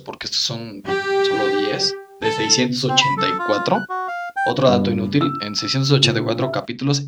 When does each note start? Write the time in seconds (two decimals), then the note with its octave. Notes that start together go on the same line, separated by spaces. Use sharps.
0.87 G4
2.23 A4
2.89 C4
3.01 B5
3.18 A4
3.39 F4
3.75 F#6
3.89 F#4
4.08 F5
4.36 G5
4.69 G2
5.21 E6
6.03 A#2
6.42 E5